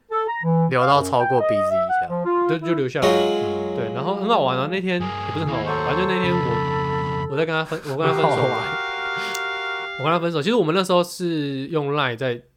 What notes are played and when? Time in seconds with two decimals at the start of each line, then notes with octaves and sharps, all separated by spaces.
0.12 A4
0.28 A#5
0.43 E3
0.79 F5
0.93 F#2
1.20 G5
1.40 D#5
1.71 E5
1.90 F#5
2.08 F3
2.26 F4
2.62 E4
3.02 F#3 G#3 F4 F#4 C#5
5.00 G2 A#3 G#4
5.47 D#2 A#3 E4
5.66 F#3 A4 C5 C#6
6.24 F2 C#3 B5
8.05 F#4 G4 A#4 F5